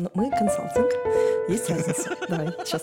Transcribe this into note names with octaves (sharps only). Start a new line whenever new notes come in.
G#5
F5
D5
B4
A4
B4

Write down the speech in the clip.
Но мы консалтинг. Есть разница. Давай, сейчас